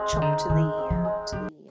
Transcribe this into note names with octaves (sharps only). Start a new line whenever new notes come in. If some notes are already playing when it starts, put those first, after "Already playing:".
Already playing: G#3 C4
D#3
D3 D#4
D#3 G#3
C4
F3
G#3
F#3 G4